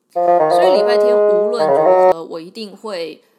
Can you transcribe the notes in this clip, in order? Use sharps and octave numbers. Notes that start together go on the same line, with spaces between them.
F3
F3
D#3
F3
F#3
G#3
D#3
C#3
D#3
F#3